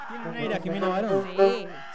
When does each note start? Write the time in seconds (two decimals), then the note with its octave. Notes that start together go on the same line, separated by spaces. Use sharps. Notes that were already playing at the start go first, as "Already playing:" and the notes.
0.24 E3
0.38 D3
0.45 F#3
0.52 E3
0.67 E3
0.81 F#3
1.09 G3
1.38 G3